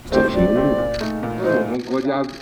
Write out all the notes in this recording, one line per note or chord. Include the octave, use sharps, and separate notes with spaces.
A3 C4 G4 C5
F#3 D5
A3 C4 G4
A#2
A3 D#4
A#2
A3 D#4 C5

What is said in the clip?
走什么路？和我们国家